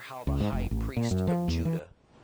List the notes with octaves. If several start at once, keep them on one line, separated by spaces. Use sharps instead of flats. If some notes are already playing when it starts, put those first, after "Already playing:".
C#2
G#2
F1
A1
A#2
F#2
F3
E2
E3